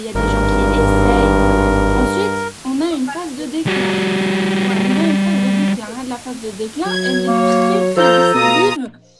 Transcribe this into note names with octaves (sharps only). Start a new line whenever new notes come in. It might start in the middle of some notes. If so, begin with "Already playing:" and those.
G#1 G2 A#4
G3 F#4
F#3 G#6
A#3 C#5
F3 A4 A#5 G6
B2 F4 A#5 D#6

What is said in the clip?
Il y a des gens qui essayent. Mhm. Ensuite, on a une phase de déclin. On a une phase de déclin. La phase de déclin, elle est très, très décisive